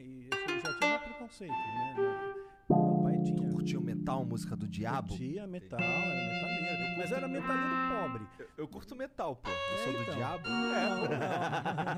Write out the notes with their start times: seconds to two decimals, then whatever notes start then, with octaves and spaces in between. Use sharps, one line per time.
0.32 G4
0.48 F4
0.65 F6
0.82 D4
1.50 A5
1.96 G4
2.70 D3 F3 G#3
5.79 F3 F#3 F4 F5 E7
7.41 C4
9.45 C#5
10.44 A#3 F#4 F6